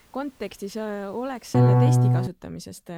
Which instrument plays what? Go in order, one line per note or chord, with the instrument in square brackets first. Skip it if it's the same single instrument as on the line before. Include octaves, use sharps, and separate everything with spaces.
[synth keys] B2